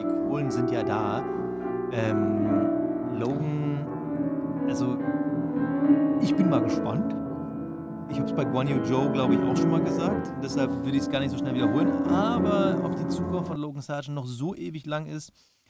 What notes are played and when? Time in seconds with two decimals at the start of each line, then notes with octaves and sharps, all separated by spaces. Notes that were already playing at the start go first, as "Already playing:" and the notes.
Already playing: B1 D4 E4
0.20 B1
0.41 G4
0.47 B2 E4 F#4
0.76 B2 G4
0.85 G#4
0.92 F4 G4
1.05 B1
1.14 G4
1.18 F#4 G#4
1.32 B1
1.60 B2 F4 G4
1.89 B2
2.03 E4 F#4
2.17 B1
2.37 D#4
2.45 B1 D4 E4
2.74 B2
3.02 B2
3.30 E1
3.58 D3
3.87 D#2
4.04 D4
4.15 E1 C#4 D#4
4.42 E1
4.57 B3 C#4
4.71 D3
4.99 D#2 C4 D4
5.28 E1
5.48 B3
5.56 E1 C4
5.65 C#4
5.75 D4
5.84 D3 C#4 D#4
6.12 D#2
6.26 D#4
6.35 E4
6.41 E1 C#4 D#4
6.58 A#3
6.68 F1 A3 B3
6.97 C#3
7.26 D#2
7.53 E3
7.82 F1
8.09 C#3 A3
8.18 A#3
8.28 B3
8.38 D#2 A#3 C4
8.66 E3 G#3 A#3
8.94 F1 G3 A3
9.23 C#3 F#3 G#3
9.51 D#2 E3 F#3
9.79 E3 F3 G3
9.91 A#3
9.99 B3
10.07 F#1 A#3 C4
10.36 C3
10.49 B3 C#4
10.64 F2
10.92 F#1 C4 D4
11.20 F#1
11.34 D4
11.47 C3 D#4
11.57 C4 D4
11.76 F2 B3 C#4
12.05 F#1 F3 G3
12.33 F#1 E3 F#3
12.61 C3 F3
12.90 F2
13.04 F3
13.18 F#1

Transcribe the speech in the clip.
die Kohlen sind ja da. Ähm, Logan, also ich bin mal gespannt. Ich habe es bei Guan Yu Joe, glaube ich, auch schon mal gesagt. Deshalb würde ich es gar nicht so schnell wiederholen. Aber ob die Zukunft von Logan Sargent noch so ewig lang ist,